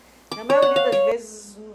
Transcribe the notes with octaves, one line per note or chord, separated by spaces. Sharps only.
D6
C#5
F#5
F5
C#5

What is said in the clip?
na maioria das vezes,